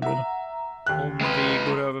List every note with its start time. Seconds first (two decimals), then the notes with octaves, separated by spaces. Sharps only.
0.02 E5 F#5 A#5
0.87 D#2 F#6
1.21 G#3 B4 D#5 C6